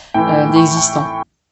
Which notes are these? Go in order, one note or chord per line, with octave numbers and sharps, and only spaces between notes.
A2 E3 G5
C#6
G5